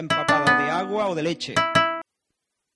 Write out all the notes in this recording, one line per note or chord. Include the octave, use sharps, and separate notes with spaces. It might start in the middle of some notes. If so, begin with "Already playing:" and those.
E4
D4
B3
E4
E4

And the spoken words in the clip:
empapada de agua o de leche.